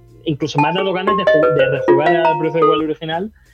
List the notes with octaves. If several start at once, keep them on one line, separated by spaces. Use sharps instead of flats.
A5
G#4
G4
D#5
B4
C5
F4
F5
A#5
A4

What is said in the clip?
incluso me ha dado ganas de, de rejugar al the Wild original